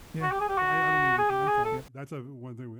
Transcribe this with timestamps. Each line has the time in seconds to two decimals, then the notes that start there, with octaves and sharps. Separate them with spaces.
0.22 F#4
0.32 G4
0.41 G#4
0.49 G4
0.58 F#4
1.18 G#4
1.30 G4
1.47 G#4
1.65 A4